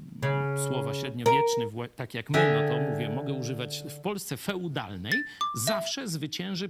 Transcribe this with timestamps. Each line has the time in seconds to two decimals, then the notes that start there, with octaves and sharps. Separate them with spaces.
0.23 C#3
1.26 A#4
2.34 D3 G#4 E5 G5
5.12 A6
5.41 D6
5.67 E5